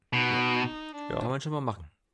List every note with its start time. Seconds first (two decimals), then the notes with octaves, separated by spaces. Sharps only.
0.13 B2 D#4
0.95 D4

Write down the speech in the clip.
Ja. Ja. Kann man schon mal machen.